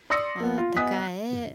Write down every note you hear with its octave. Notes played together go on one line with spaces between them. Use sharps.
D5 C6 D#6 E6 A#6 C#7
A#3 B3
F4
B3 D#5 G#5 D#6 F#6 B6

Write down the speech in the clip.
а, така е.